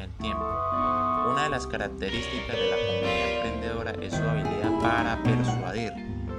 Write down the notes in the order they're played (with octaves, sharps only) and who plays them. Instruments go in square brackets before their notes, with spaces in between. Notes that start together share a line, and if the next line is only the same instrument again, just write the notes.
[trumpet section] E5 F#5 C6 C#6 D#6
[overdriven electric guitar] A#4 C#5
[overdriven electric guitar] B3 [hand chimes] A#4 C#5 D5
[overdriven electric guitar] G3 G4 [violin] F4
[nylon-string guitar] D#3
G#4
E4
E5
D#4
B2
F#5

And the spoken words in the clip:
el tiempo. Una de las características de la comunidad emprendedora es su habilidad para persuadir